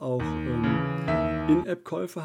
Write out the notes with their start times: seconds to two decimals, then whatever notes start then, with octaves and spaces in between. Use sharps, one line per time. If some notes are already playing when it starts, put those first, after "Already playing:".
0.20 D#2
0.63 C#3 E3
1.08 D#2 E5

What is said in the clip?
auch ähm, In-App-Käufe